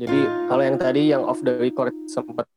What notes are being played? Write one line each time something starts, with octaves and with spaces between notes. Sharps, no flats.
D#4 F4 F5